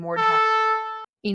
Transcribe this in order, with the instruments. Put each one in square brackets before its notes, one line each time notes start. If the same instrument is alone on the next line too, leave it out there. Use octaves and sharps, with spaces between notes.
[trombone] A4